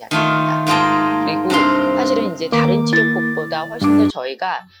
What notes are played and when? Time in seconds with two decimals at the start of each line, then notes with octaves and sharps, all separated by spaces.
0.11 D#3 A3 F4
0.67 G#2 A#3 F4 G#4 G5 A5
1.50 G2 C3 C5 F5 C6
2.52 D#3 A#3 D6
2.93 E4 A6
3.81 G2 D4 D6